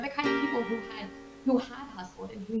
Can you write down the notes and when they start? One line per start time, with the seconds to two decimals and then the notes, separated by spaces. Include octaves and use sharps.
0.24 A#3 C#4 G4 A#4